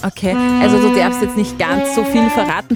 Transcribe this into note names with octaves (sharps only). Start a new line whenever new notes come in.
B3
C#4
D4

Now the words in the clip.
Okay, also du darfst jetzt nicht ganz so viel verraten.